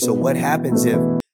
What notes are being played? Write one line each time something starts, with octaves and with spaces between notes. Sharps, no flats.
B2 B3
E3
E3
A3
B2 B3
E3 E4